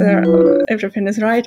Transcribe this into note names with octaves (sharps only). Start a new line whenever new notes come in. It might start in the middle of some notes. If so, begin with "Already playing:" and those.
Already playing: F#3
E4
F4 B4
D4 C#5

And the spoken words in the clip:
Uh, everything is right.